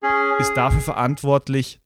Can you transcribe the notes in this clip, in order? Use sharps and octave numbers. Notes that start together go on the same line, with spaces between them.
C#4 G#4
G#4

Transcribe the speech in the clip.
ist dafür verantwortlich,